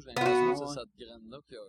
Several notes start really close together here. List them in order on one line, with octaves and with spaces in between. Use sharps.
B3 F4 F#4